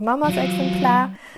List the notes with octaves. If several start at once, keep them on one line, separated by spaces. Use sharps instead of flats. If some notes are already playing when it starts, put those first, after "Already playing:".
F#3 F4